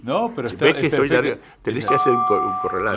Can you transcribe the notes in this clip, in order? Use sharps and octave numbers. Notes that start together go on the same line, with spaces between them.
F#5 D6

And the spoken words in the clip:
No, pero está, ves que tenés que hacer un, correlato.